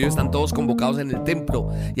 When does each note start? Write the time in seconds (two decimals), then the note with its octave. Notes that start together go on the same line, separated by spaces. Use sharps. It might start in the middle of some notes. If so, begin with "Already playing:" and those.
0.03 D#3
0.18 E2
0.52 A#3
1.13 D3
1.49 G#1